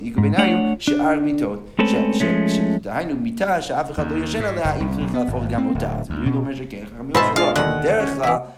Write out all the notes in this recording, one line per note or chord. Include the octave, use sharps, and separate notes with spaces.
G#2
A3 D4 C#5 F#5
D4
G#3 A3 C4 C#4 A4 B4
F3 G#3 A3 C#4
D#2
G#2
F#1
C2
B1
B3
G#1
C4
D1
D2
B2
G#2 B2 C5 E5 A5 B5 E6
G#3 D4 F4 F5
D#2 D3 D#3 F#5
C#4
E3 E4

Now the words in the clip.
איכו בעיניי הוא שאר מיטות, שדהיינו מיטה שאף אחד לא ישן עליה, אם צריך להפוך גם אותה. אז רבי יהודה אומר שכן, חכמים אומרים שלא, אבל בדרך כלל,